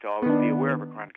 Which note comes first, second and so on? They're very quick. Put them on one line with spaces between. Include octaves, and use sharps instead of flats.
B3 D#3 D4